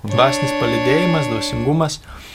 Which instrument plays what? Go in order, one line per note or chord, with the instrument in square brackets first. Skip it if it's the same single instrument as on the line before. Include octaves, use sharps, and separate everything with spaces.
[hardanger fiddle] D4 C#5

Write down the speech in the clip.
Dvasinis palidėjimas, dvasingumas